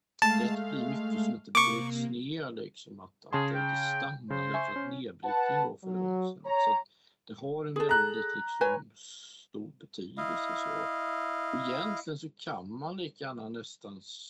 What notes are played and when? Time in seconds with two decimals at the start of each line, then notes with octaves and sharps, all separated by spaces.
0.22 G#3 A3 F5 A5
1.55 C3 A#3 C#6 D6
3.33 C#3 G#4 A5 C6
3.54 G5
4.30 C#3 C5
4.54 E5 G#5 C#6
4.76 C#4
5.24 B4 F#5 A5
5.84 F#3
6.45 C#5 A#5
7.76 G#4 A4
7.89 A#5 F#6
8.61 B4 C#5 G#5
10.18 E4 D#5 F5